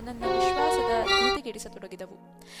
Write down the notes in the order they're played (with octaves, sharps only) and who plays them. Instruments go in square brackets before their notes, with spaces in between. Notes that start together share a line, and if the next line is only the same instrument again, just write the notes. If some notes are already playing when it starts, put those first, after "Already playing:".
[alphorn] C3 [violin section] F#4
[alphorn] A#4
[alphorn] G4 [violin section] D6 F6 B6